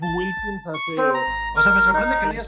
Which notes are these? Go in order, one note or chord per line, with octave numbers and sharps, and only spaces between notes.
A5
C#6
C4
A#5
A#4
D#4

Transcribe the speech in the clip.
Wilkins hace... O sea, me sorprende que no hayas